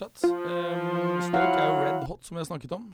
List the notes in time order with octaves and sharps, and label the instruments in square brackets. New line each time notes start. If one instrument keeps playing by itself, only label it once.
[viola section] F3 [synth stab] F4
[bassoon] F#3 [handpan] E4 F5 F#5